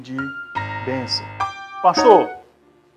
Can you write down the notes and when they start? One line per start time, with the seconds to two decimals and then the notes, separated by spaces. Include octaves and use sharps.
0.18 F6
0.55 G#1 A#5 A#6
1.40 G5 D6
1.97 D#4 C#5 F#5 A#5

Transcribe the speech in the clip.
de bênção. Pastor,